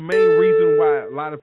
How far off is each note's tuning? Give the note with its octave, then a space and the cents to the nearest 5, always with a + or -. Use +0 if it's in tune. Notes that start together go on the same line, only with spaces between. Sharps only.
A4 +5